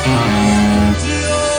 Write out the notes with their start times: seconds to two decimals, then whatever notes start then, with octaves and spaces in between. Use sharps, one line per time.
0.05 C3
0.15 A#2
0.25 G#2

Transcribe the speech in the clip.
yo